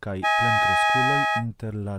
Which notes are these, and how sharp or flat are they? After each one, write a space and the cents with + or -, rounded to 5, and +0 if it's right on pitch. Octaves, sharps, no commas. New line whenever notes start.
D#5 +40 G#5 +0